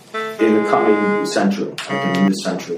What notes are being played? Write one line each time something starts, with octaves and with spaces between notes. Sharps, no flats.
A3
G#3
C#3